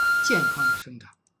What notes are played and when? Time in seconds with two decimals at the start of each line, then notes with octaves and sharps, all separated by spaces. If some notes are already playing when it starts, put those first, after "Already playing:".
Already playing: F6
0.58 F6